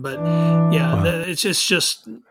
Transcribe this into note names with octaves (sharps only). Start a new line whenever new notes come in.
E3 D4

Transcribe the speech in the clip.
But yeah, Wow. the- it's just just